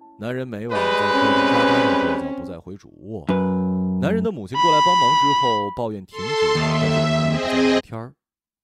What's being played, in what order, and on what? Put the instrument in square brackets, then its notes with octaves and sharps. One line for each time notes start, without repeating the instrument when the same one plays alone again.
[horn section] G3 G#3 B4 [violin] D#5
[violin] C4 C#4
[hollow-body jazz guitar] F#2 B4
[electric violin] B5
[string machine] A4 C6
[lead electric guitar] D#2 [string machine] E5
[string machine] C4 G#4 D#5